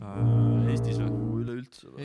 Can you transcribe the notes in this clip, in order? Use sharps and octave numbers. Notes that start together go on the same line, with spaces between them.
A#1